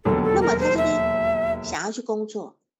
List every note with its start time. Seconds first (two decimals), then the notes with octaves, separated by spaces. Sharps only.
0.05 E1 D#2 D3 F#3 A4
0.23 A4
0.41 A#4
0.60 C5
0.77 E5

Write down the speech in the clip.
那么他今天想要去工作，